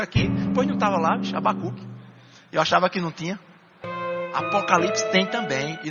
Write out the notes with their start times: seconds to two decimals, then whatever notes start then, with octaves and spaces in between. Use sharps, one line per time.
0.15 B2 F3 G3 C#4
3.84 F3 C5
4.39 E3 F3 D#6
4.78 A3 D#5 E5
5.31 F#5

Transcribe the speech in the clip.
aqui. Pois não estava lá, bicho, Abacuque. Eu achava que não tinha. Apocalipse tem também, e